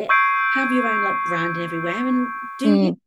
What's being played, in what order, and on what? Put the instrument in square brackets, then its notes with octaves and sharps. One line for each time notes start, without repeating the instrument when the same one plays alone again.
[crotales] C#6 E6 G6 G#6 C7 D7